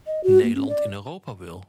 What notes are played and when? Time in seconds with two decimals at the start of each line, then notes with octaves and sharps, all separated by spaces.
0.07 D#5
0.24 F#4
0.43 A#3
0.55 C#4
0.69 D5